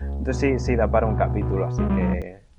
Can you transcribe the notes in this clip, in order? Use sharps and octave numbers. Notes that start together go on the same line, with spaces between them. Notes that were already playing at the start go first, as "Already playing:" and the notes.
Already playing: C#2
B2
C#2
B2
B2
C#2 G#3
G3
F#3